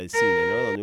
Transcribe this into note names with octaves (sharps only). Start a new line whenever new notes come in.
A#4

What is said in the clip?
del cine, ¿no? Donde